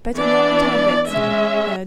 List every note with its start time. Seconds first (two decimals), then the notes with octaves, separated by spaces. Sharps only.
0.18 E3 B3 D4 D5
1.09 G#3 C#4 E5